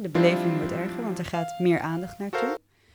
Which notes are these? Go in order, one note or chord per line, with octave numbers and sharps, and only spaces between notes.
F3 G3 C4 D4 E4 F4
F5
F#4 A4 A#4 C5 F5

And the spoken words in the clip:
De beleving wordt erger, want er gaat meer aandacht naartoe.